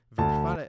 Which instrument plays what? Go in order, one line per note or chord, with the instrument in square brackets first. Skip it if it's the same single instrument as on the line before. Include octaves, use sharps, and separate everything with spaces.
[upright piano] D2 A5